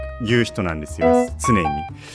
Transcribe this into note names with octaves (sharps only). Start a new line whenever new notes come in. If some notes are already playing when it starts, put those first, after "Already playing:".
Already playing: D#5
B3 E5
C#6
G5